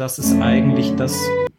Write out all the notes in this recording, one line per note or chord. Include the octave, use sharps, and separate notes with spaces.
F2 C3 A3 C#4
F#2 D3
B4